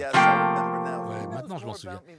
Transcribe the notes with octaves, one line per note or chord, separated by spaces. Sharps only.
C3 F3 A3 A#3 G5